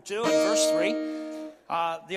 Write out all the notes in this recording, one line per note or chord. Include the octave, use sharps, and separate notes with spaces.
A#3 D#4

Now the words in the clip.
2 and verse 3, uh, the